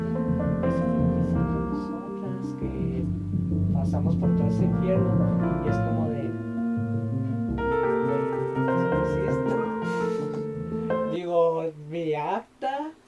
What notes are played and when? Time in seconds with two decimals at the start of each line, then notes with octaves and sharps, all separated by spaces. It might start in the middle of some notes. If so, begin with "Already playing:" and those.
Already playing: E2 A3
0.10 A#3
0.15 C4
0.28 F1
0.39 D4
0.45 F1
0.63 E3 C4
0.81 A#3
0.99 F1
1.17 E2
1.35 C2 A#3
1.54 G3
1.72 D4
1.89 D4
2.07 G3
2.25 C3
2.43 D4
2.62 C2
2.80 F2
2.98 G1
3.15 G1
3.33 F2
3.51 G1
3.70 F2
3.87 G1
4.05 F2
4.23 A#1 A3
4.41 A2
4.59 A#1
4.72 A#3
4.77 A#1
4.96 A2 C4
5.14 A#1
5.20 D4
5.31 A#1
5.39 F4
5.43 E4
5.50 A#1
5.67 A2 F4
5.86 A#3
6.03 A2
6.21 E4
6.40 A#3
6.57 A#3
6.76 A2
6.94 A2
7.11 C3
7.30 A#3
7.48 C2
7.58 A#4
7.66 C3
7.71 A4
7.83 A#3 G4
8.02 C3
8.08 A4
8.20 C3
8.32 G4
8.38 C3
8.55 C3 A#4
8.68 C5
8.74 F3
8.80 A#4
8.92 D2 C5
9.04 A#4
9.09 D2
9.28 C3 C5
9.46 A3 A#4
9.64 A3 A#4
9.82 F3 A#4
10.00 A3 A4
10.18 D3
10.36 A3
10.54 E2
10.72 A3
10.90 A3 C5